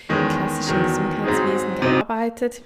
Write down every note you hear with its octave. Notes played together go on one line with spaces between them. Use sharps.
E2 D#3 G#3 C#4
E2 D#3 F#3
G#2 F#3 C4 D#4 G#4
C3 F#3 C4 D#4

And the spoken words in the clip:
klassischen Gesundheitswesen gearbeitet.